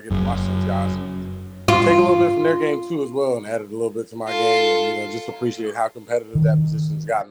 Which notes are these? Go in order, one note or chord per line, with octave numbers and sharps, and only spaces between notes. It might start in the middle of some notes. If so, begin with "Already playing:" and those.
F#1 F#2
F4
F4 A4
D#3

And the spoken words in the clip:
get to watch those guys and take a little bit from their game too as well, and add it a little bit to my game, and you know, just appreciate how competitive that position's gotten